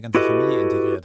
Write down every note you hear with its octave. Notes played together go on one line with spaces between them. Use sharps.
E4 F#4 G4 A4 B4 D#5